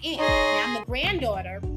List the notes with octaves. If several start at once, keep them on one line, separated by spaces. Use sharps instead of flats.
D#4 G#4 C#5 C6 A#6